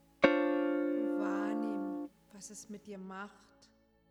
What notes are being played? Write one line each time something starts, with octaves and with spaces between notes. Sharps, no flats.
D4 F4 C5 C#5